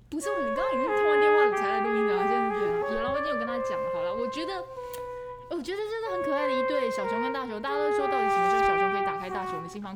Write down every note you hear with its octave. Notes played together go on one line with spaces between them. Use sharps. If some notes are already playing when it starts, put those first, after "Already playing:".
C#5
C5
G#4
G4
G#4
G4
G#4
C#5
D5
C5
B4
C#5
C5
C5
A#4
G#4
G4
F#4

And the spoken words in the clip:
不是，我们刚刚已经通完电话才来录音的啊，现在是这样。有了，我已经有跟他讲了。好了，我觉得。我觉得真的很可爱的一对小熊跟大熊，大家都说到底什么时候小熊可以打开大熊的心房？